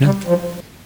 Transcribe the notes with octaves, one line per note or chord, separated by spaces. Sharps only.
G3
F3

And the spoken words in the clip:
Ne?